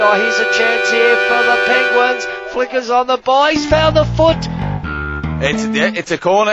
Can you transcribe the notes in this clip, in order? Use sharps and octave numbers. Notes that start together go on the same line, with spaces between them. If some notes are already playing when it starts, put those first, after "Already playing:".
F#4 G4 B4 D5
D4
A#1
E1
G1
D2
D#2
A3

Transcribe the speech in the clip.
Oh, here's a chance here for the Penguins. Flickers on the ball. He's found the foot. It's yeah, it's a corner.